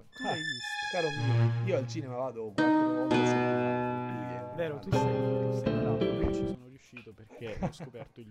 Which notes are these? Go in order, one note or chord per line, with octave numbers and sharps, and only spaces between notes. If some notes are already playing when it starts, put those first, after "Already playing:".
A6
G#5
A#2
D#4
B2 B4
B2 G3 C4 G#4 C5 A5
B1 A#2 D3 A3 C5
F#3 G3 E4 G4